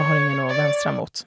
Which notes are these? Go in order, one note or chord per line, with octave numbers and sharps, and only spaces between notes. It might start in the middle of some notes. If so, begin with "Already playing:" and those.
Already playing: C#5
D5